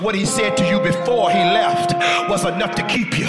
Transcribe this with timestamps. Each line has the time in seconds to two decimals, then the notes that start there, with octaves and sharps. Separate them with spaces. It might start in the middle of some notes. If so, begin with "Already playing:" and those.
0.27 C4
0.47 E3
1.01 F4
1.40 C#6
1.81 F5
2.00 D#5
2.29 C#5
2.73 G#3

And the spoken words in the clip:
what he said to you before he left was enough to keep you.